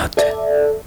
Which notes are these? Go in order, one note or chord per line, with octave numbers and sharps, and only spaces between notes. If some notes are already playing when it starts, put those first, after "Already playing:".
A4 D5 E5